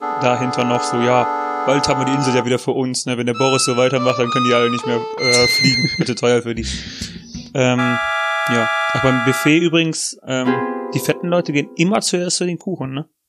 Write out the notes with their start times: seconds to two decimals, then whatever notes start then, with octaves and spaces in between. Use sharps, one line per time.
0.01 B3 D4 G#4 A4
3.36 E6
3.97 D5
4.27 D#6
4.82 A4
5.20 C7
6.56 C2
6.74 D#4
6.86 C4
7.01 F3
7.16 A#3
7.34 B3
7.78 E5 G#5 D6 F6
10.45 B3 C4 F4 G4 G#4 C5